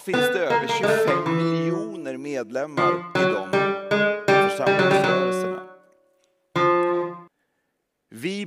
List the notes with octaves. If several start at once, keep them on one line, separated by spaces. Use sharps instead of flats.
B3
A#3
A#3
G#3
A3
F3
E3
F3
F#3
G3
G#3
G3
G3
F#3
G3
F#3
F3